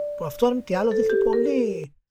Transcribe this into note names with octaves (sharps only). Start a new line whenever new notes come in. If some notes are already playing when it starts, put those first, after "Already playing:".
Already playing: D5
C5
A4
G4
A#4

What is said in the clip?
Που αυτό αν τι άλλο δείχνει πολύ.